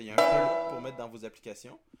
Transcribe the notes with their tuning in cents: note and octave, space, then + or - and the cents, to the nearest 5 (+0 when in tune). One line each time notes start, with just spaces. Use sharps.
E3 +0 E5 +25